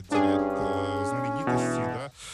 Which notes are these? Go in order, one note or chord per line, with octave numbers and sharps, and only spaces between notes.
G2 C#4 D4 G#4
B2 E3